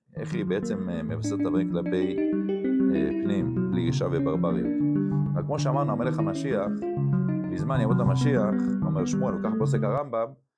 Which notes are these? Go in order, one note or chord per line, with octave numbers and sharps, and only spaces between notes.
D#3
F#3
F#3
A#3
A3
A3
A2
D4
D4
F3
F3
D4
G4
D#4
G3
G4
C4
G3
E4
E4
F#3
B2
F#3
B2
C#3
C#3
C#4
F3
A#3
D4
D3
G3
D3
D3
D3
D3
E4
B3
D#3
E4
C#4
G#3
G#3
F4
C#3
F#3
D#4
D#4
D#3
C3
F#3
C3
B3
G3
B3
G3
D#3
B3
G3
G3
A3
C#3
A3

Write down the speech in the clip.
איך היא בעצם uh, מבססת את הדברים כלפי uh, פנים, בלי רישה וברבריות. אבל כמו שאמרנו, המלך המשיח, בזמן ימות המשיח, אומר שמואל, וככה פוסק הרמב"ם,